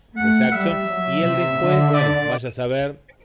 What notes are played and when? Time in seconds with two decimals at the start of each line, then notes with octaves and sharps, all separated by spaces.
0.17 A3 F#5
0.52 G3 E5
0.88 F#3
1.24 C3
1.59 D3
1.94 D5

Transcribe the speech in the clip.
de Jackson. Y él después, bueno, vaya a saber,